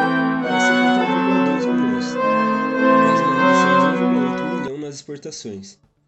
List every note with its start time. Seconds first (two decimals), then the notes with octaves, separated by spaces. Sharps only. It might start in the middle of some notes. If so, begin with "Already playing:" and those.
Already playing: E3 A3 C4 G5
0.43 F#3 B3 F#5
1.01 F#3 C4 A4
1.60 D#3 F#3 B3 B4
2.18 D#3 A3 C4 C5
2.76 E3 A3 C4 C5
3.34 F#3 C4 C5
3.91 F#3 B3 B4